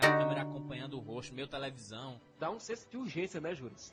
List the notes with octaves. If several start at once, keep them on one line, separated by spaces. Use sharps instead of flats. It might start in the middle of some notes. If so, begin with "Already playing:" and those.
D3 D#4 F#4 G4 D5 A#5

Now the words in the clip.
A câmera acompanhando o rosto, meio televisão. Dá um senso de urgência, né, Juras?